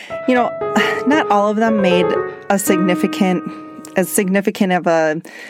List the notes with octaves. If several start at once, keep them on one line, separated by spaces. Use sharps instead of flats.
E5
E5
G#4
G#4
A4
A4
G#4
C#5
C5
A4
G#4
F#4
D#4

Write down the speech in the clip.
you know, not all of them made a significant, as significant of a